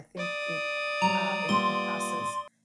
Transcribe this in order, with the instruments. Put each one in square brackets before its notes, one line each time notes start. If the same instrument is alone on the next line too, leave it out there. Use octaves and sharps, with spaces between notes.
[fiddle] D5 D#6
[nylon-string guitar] F#3 G3 [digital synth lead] A#5
[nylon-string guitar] A#2 G3 B3 [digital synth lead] C6